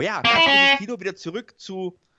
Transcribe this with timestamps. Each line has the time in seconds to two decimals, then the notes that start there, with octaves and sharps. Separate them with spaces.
0.25 A#3
0.36 E4
0.46 C#4